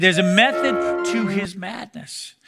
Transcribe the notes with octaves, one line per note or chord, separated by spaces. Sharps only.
D#5
C#4 F4 A4
G3 C6 F6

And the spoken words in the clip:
There's a method to his madness.